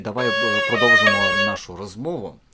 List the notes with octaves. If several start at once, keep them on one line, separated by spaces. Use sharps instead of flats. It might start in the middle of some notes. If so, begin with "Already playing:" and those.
C#5
D#5
C#5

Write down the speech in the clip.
Давай е, продовжимо нашу розмову.